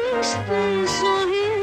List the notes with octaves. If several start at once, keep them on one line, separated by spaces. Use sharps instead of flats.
A#3 C#4 D#4 F4 C5
G3
A#2 B5